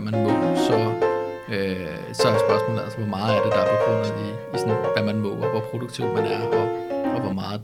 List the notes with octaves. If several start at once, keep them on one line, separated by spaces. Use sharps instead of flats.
C#4 F4
C4 D#4
C#4 F4
D#4 F#4
F4 A4
A4 C5
A4 C5
A#4 C#5
A4 C5
C5
A#4 C#5
C5 D#5
C5 D#5
A#4 C#5
F#4 A#4
A4 C5
A#4 C#5
A4 C5
F#4 A#4
F4 A4
A4
A#4
F4 A4
C#4
C4 D#4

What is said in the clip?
man må, så, øh, så er spørgsmålet altså, hvor meget af det, der er begrundet i, i sådan, hvad man må, og hvor produktiv man er, og, og hvor meget